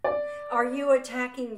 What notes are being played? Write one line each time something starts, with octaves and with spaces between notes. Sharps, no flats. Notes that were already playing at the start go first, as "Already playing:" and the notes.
D5